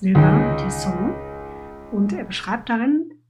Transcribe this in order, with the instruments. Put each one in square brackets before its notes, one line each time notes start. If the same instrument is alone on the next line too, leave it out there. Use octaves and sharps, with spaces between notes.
[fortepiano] C#2 D#4 G5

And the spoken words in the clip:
Sylvain Tesson und er beschreibt darin